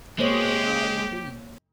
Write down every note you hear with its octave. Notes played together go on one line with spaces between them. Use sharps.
G#3 A#3 G4 C5 C#5